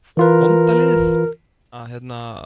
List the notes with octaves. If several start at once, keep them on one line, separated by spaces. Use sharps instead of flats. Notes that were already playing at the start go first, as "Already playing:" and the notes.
E3 F4 A#4 B4